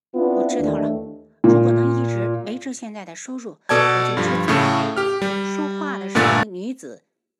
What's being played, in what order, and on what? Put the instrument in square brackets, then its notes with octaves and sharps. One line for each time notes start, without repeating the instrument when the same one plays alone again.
[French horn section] B3 C4 D4 E4 F4
D#2 D#3 E3 A3 D4
[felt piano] A#2
[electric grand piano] B2 A4 D5 A5 G#6
G2 F3 G3
A2 C#3 A3
G4 F6
G3
G2 A#2 D3 A3 A6